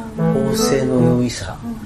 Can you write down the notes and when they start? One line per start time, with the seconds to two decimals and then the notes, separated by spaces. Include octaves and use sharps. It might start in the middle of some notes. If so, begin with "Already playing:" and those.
0.18 E3 A3
0.57 B3 A4
0.97 E3